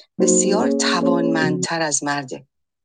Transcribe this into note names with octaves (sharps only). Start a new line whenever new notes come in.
F#3 A#3 D#4 F#4 C5
A#3 C#4 G#4 C#5
A#3 C#4 G#4 C#5
C#3 F3 C4 F#4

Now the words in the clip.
بسیار توانمندتر از مرده.